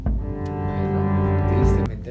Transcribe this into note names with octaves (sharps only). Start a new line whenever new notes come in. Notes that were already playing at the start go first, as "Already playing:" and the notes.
F#2 D3 G3